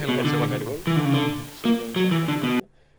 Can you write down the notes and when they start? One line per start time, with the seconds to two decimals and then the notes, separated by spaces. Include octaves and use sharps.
0.09 B2
0.25 D3
0.87 E3
0.96 D3
1.05 C#3
1.14 D3
1.65 A#3
1.96 F#3
2.11 E3
2.28 D3
2.43 B2